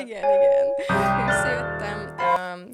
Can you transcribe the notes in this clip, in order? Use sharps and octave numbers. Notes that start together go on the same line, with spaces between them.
C#5 G#5
C2 G4 D#6 G6 G#6
D#1 D5 F6 F#6 A6 G7
C5 F5 B5